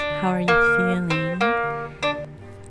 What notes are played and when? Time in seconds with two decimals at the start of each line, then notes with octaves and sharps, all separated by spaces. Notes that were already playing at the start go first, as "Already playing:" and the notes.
Already playing: D4
0.48 A#3
1.10 C4
1.41 A#3
2.03 D4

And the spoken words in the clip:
How are you feeling?